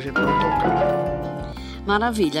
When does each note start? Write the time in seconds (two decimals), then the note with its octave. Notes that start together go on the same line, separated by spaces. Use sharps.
0.16 D3 G3 B3 D#4 F6
0.27 B5
0.40 A5
0.51 G#5
0.64 C#3 F3 A3 C#4 F4 F#5
0.81 D5